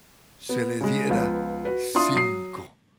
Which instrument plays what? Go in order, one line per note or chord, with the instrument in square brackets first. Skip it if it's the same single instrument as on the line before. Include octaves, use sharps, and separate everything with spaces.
[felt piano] B3
C#3 G#3
C#2 F3 B3
F#4 B4
D4 E4 F4 C6 D#6
F#3 D#6 C7